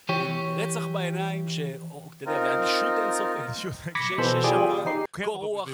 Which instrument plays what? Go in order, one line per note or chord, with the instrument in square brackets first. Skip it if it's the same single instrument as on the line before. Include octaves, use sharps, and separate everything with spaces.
[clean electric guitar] E3 G4 C#5
[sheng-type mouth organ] C4 D#4 F4 A#4
[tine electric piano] B5 D6 G#6 A#6 B6 C#7
B2 E3 A4 C5 B5 E6
F4 G4 G#4 D5 G5 G#5
D#4 G4 C7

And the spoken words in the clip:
עם רצח בעיניים, ש, או, אתה יודע, ואדישות אינסופית. אדישות, ש, כן. ששווה, קור- קור- קור רוח.